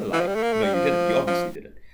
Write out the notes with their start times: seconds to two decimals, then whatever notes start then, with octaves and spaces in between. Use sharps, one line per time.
0.13 E3
0.20 F3
0.27 G3
0.35 A3
0.42 A#3
0.53 A3
0.63 G3
0.74 F3
1.27 F3